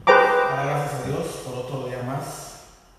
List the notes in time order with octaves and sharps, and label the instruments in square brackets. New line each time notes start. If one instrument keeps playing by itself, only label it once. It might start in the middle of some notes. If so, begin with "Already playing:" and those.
[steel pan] G#4 B4 C5 G5 A#5 D6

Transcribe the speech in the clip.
dar gracias a Dios por otro día más.